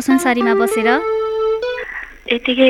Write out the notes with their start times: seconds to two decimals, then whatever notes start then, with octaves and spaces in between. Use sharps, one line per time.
0.10 F4
0.41 G4
0.71 A4
1.62 B4